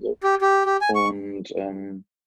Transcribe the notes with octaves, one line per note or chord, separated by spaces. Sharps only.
G4
G4
G4
G#5
C#6